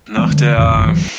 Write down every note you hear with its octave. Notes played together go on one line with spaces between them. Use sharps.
E3 G3 G#3 B3
D3
F2 A2 C3 D#3
D1 G#1 F#2
E3 F#3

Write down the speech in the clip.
Nach der,